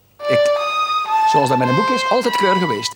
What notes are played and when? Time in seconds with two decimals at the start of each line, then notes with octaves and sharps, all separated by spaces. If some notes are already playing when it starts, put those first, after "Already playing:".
0.22 D5
0.59 D#6
1.08 A5
1.65 C5
2.26 B5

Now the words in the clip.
Ik, zoals dat in mijn boek is, altijd kleur geweest.